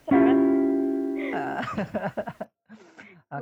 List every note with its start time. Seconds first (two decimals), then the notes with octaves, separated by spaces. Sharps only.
0.11 C#4 E4 F4 G4